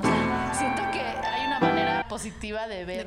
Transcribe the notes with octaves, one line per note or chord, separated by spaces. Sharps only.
E2 B2 A3 C4
F#5
A5
G5
G5
G5
A5
G2 E3 B3 E4 G5